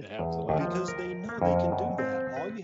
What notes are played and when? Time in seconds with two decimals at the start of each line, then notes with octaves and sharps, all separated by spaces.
0.19 E2
0.49 D#2
0.61 F3
0.88 A#4
1.29 A#3
1.42 F2
1.72 F#2
1.98 C4
2.36 B4